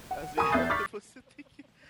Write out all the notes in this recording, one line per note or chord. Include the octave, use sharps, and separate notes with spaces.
F#5
A#4 G#5 A5 B5 C#6 D#6
E2 E5 F#6 G6 A6 C7
C#6 D6 F6 F#6 A6 B6